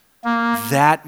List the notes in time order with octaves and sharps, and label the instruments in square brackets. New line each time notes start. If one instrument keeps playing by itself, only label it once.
[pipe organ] A#3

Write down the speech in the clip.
that